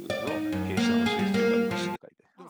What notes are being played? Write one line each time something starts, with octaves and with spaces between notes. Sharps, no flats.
D5
D#4
F#2
A#3
G#4
G3
A#3
F3